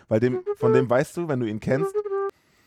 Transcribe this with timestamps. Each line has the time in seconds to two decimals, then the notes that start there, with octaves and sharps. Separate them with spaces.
0.31 F#4
0.46 G#4
0.61 A4
1.73 G#4
1.79 G4
1.94 G#4
2.04 G#4
2.09 G4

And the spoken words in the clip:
Weil dem, von dem weißt du, wenn du ihn kennst,